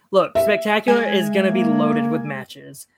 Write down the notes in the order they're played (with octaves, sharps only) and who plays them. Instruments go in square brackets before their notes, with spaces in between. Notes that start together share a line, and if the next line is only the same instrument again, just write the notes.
[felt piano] E5
[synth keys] G#3 G#5 G#6
[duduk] A#3